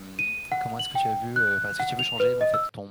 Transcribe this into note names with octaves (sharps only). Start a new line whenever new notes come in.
D#7
F#5
F#7
G5
F#6
F#5
F7
B4
D#5
E6